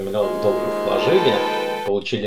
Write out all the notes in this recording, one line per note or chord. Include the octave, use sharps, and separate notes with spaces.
D#2 F3 G#3
A4 B4 G5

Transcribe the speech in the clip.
миллионов долларов вложили, получили